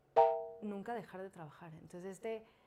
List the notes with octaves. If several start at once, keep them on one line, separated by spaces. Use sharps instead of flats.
A#4 E5 G5 A#5